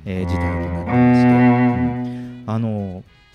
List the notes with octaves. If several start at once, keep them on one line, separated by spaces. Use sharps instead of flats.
F2
B2